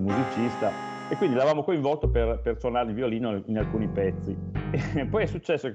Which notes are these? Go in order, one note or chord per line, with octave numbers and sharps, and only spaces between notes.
C3 G#3 C4 G4 G#4 F5
A#1
F#1 E3
G1 G#2 B2 D#3